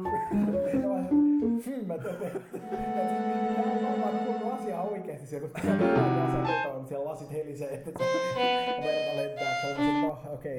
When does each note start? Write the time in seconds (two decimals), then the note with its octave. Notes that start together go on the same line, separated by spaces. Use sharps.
0.05 A5
0.32 G#3
0.53 C#5
0.73 C4
1.11 D4
1.42 A#3
2.64 G#3 A3 B3 F#5
5.63 G2 G3
5.78 G3 A3 A#3 C#4 F4 G4
5.96 C3 D#3 E4 F#4
6.45 C5 G#5 A5
7.99 C5
8.37 B3
8.83 D#5
9.37 F5
9.78 D4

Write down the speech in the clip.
ja mä, sanoin, hmm, mä totean, että tämä ei varmaan kuulunut asiaa oikeasti siellä, koska tämä niin reagoi asiaan miltä on, siellä lasit helisee, että se verta lentää, että se oli mä se, että no okei, okay,